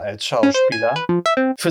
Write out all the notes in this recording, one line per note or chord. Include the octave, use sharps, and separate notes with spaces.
C#4
C5
G#5
B4
F3
E5
C4